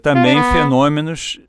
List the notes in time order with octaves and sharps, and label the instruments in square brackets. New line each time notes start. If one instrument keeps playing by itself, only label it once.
[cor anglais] F4
D4
B3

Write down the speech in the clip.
também fenômenos